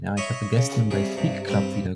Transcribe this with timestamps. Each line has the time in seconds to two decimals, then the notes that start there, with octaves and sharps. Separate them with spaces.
0.17 C#5 D#5 E5 B5 D#6
0.56 C#3
0.91 C3 G3 G#4
1.17 G2 C3
1.48 G2 G3 C4